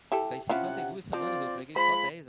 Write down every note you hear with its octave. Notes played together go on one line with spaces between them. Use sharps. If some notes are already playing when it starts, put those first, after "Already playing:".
E4 G4 A4
C3 C#4 E4 F4 G4 F#5
F3 C4 F4 D5
G#3 F4 C5 B5